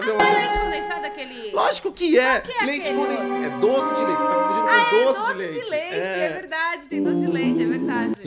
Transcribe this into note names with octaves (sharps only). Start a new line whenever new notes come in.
G#4
B3 G4 C#5
D4 D#4 C5
G2
F3
E3
E2
E3
F2
C#2
A2